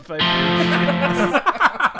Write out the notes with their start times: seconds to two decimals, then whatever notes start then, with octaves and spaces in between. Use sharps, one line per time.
0.21 F3 A3